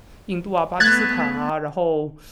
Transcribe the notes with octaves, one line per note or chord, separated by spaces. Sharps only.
A3 B3 F#6 G#6 A6